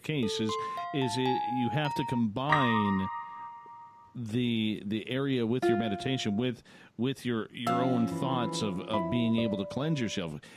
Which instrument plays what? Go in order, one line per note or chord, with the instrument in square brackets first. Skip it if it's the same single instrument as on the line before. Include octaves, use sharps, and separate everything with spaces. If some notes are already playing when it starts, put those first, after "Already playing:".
[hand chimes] A4
C6
F5
A5
G#5
A#5
[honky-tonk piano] A#5 C6 D6 D#6 A#6
[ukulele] F4
[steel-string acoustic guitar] F3 C#4 [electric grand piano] F5 E6
[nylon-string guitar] E3
[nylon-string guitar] E4 [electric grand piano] B5
[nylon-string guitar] D5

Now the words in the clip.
case. Is is it you have to combine the the area with your meditation with with your your own thoughts of of being able to cleanse yourself